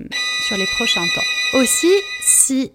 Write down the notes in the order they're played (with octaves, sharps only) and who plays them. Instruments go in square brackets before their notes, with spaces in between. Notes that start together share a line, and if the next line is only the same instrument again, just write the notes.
[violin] D#6 B6